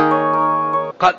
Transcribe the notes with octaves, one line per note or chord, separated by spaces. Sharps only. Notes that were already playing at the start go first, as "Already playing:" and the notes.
Already playing: D#3 A#3 D#4 G#4
C#5
A#4
C#5